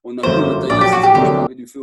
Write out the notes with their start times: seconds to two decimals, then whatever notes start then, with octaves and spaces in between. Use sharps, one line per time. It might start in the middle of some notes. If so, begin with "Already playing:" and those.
0.23 G1 F#2 F#3 A#3 C5
0.70 A#1 A#2 F#3 D5
0.81 G4
0.92 F#4
1.03 G4
1.15 D2 C3 F#3 A#3 D4 G4